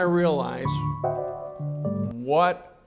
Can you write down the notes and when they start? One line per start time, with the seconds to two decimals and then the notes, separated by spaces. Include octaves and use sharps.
0.03 F3 F4
0.64 D#2 A2 D3 B5 C#6
1.04 F#4 C5 D#5 E5 F#5 G5
1.18 D5
1.59 D3
1.85 G#2 G3 A3 D5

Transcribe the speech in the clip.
realize what